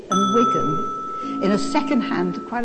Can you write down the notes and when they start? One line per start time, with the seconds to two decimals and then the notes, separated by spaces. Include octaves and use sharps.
0.12 C3 E6
1.22 A1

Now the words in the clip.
and Wigan in a second-hand, quite